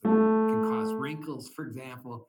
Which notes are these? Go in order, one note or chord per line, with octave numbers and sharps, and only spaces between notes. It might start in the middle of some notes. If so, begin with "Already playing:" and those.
A3